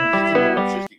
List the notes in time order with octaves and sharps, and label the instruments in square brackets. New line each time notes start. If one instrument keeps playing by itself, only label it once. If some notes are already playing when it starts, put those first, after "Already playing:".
Already playing: [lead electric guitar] E4
[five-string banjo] G3
B3
G3